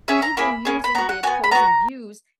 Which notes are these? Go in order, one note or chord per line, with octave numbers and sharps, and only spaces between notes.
C#4 G#4 E5
A#5
A#3 E4 G#4 B5
A#3 C#4 G#4
B5
B3 F#4 A#5
F#5
B3 F#4 G#5
B5
B3 F#4 A#5